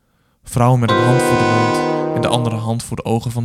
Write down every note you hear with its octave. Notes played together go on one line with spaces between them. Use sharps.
D#3 B3 F4 G4 B4 C5